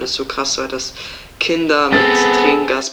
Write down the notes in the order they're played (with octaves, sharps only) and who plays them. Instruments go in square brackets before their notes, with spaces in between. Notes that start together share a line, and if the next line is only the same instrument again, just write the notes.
[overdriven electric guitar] B3 C4 [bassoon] G#4 [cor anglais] A4 [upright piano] A6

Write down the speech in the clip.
das so krass war, dass Kinder mit Tränengas